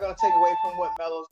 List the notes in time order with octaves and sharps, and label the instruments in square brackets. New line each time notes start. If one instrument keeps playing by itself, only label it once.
[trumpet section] A5